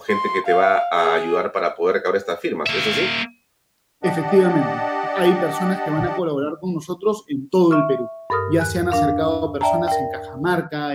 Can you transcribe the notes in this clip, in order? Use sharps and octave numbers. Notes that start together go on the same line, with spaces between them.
C6
F5
G#4
A#3 E5
D4 G4 D5 D#5 F#5 A5
E5 C#6 F6
G2 A4 A#4 D#6 F6
E2 F#6
D4 A#4 F5
D5 E5 G5 A5 A#5
A#4 G5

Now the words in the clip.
gente que te va a ayudar para poder recabar estas firmas. ¿Es así? Efectivamente, hay personas que van a colaborar con nosotros en todo el Perú. Ya se han acercado personas en Cajamarca,